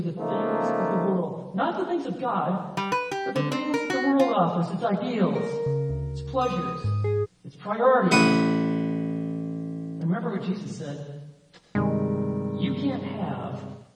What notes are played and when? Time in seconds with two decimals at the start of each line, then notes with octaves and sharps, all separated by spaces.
0.19 C#3 F3 A3 A#3 D#4
2.77 G3
2.92 B4
3.11 G4
3.36 D3
3.52 C4
3.74 A#4
3.90 F#4
4.19 F4
5.35 A#4
5.66 C#3
5.90 D2
6.41 D#6
6.84 G#2
7.04 G#4
8.11 A1 F#5 B5 D#6
11.75 G2 C3 D#3 G#3